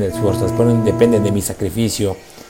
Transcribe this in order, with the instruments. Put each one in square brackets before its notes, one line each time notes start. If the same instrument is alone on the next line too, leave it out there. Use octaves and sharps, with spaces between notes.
[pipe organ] A#2 E4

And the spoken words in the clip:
del esfuerzo, dependen de mi sacrificio.